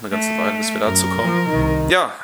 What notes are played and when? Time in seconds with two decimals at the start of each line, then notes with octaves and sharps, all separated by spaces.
0.12 A3
0.85 F#2 A#4
1.21 F3
1.50 C2 D#3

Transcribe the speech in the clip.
eine ganze Weile, bis wir dazu kommen. Ja,